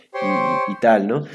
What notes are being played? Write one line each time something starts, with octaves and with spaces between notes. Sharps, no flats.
G4 C5 C#5 C6